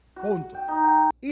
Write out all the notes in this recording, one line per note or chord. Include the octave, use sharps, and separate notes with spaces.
F#4
G5
D#4
G5